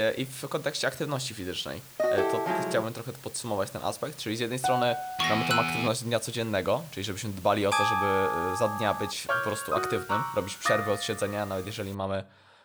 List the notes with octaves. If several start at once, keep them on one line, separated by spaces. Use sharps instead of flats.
F#4 D#5
E4 G4 A4
F3 F#3 G#3 E4
F#5
E2 C#6 A#6
E6 F#6 F#7
G#5 A5 D6 D#6 G#6
C#5 D6 F6 G6
F#4 D#6
A#5 C#6 D6 E6 F#6
F5 D6 D#6 A6 A#6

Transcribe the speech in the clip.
E, i w kontekście aktywności fizycznej, to chciałbym trochę podsumować ten aspekt, czyli z jednej strony mamy tą aktywność dnia codziennego, czyli żebyśmy dbali o to, żeby za dnia być po prostu aktywnym, robić przerwy od siedzenia, nawet jeżeli mamy E,